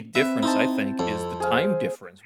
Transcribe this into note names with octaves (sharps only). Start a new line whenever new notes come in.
C4 B4 E5
D#4 E4 C5 A5
F2 A4
G#4 C5 F5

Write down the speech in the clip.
difference I think is the time difference.